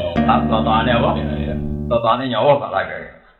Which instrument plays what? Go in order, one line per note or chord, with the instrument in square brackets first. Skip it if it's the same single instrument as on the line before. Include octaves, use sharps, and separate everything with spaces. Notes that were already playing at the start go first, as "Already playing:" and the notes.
[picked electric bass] D2 A#3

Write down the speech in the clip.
Tapi totoannya apa? Totoannya nyawa pak lagi.